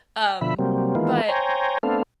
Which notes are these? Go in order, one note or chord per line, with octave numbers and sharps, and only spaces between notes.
B2 D3 F3 E5 B5
C3 F#3 G3 A#3 C4
D#3 E3 G#3 A#3 B3 F4
C5 C#5 G5 G#5 A#5
A3 B3 C4 D4 A4 F5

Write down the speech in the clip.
Um, but